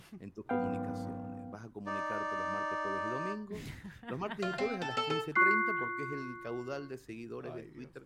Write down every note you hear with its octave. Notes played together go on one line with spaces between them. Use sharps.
G#1 F#2 B3 F5 G5
D#4 D5
F4
C4
A4
A4
A4
F4 C#6 F#6 C7